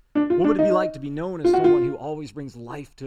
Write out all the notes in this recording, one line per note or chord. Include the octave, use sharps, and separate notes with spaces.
D4
F4
D4
D#4
F4
F#4
F4